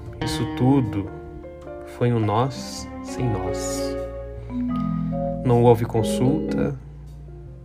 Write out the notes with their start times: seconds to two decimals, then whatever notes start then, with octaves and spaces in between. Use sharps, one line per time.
0.22 D#3
2.53 G3 C4
3.08 C#4 F#4 G#5
3.46 G#4 C#5
4.50 B3
4.69 E3 G#3 D#6
5.12 C#5 F5
5.97 G#3 E4 G4 G#4 A#4 C#5
6.25 C#4 D#4 G4 A#4 B4
6.49 D2 B2 E3 G#3 C#4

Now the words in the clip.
Isso tudo foi um nós sem nós. Não houve consulta,